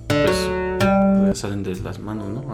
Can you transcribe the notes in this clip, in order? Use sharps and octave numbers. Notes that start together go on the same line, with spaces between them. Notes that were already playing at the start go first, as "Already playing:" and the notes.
D3
F#3
G3